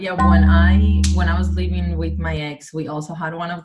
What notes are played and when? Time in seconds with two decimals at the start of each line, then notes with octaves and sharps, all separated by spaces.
0.18 D#2 G3 C6